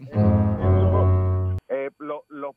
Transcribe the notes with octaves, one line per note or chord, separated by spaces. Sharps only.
F2 G#2
F1 F#2
F#2